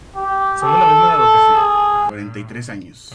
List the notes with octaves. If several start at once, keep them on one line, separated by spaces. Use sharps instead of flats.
G4
A4
A4
G#4